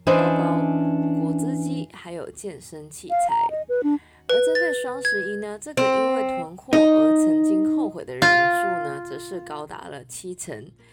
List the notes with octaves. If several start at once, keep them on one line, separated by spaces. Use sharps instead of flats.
E3 C#4 D4 C5 D5 D#5
F5
A#5
D#5
B4
D4
B4
A6
G#6
C4
D#4 D#5
F4